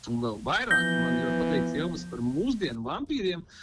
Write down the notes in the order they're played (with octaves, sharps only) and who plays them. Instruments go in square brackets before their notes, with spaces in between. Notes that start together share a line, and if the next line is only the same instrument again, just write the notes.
[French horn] E3 [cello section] F3 [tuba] B3 [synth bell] G6 A#6 G7